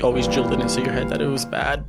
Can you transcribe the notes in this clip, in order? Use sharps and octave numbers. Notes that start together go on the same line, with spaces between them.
A#2 E3 G3 B4 F5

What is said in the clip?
always drilled it into your head that it was bad.